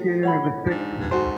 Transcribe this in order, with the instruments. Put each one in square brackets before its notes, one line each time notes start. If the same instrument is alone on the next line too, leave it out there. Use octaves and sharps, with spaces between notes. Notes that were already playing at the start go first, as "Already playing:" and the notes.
Already playing: [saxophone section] A2
[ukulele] C#5 F#5 B5
[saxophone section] G#2 [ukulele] D4
[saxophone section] G2
[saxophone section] G#2 [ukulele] F#4 A4 C5